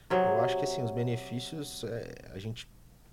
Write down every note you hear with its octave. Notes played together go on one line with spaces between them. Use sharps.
C3 F#3 G#4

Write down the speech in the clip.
eu acho que assim, os benefícios é, a gente